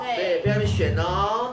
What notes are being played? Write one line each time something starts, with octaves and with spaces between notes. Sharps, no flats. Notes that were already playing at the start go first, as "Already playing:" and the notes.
C3 G3 G#3
F2 G#2 B2
D2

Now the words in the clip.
对，不要去选哦。